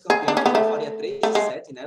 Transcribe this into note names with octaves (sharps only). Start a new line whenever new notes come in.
G#4
D4
C#4
B3
A3
A3
G#3